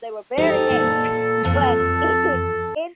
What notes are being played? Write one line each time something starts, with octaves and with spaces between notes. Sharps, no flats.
D#4 G4 A4 C5
A#2
F2 A4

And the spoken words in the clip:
they were very nasty. but in